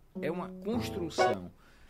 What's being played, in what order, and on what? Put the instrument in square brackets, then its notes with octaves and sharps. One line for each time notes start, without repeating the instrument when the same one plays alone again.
[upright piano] F#3
E2 A2
[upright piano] F#4 D#5 [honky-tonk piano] B4 C#5 F#5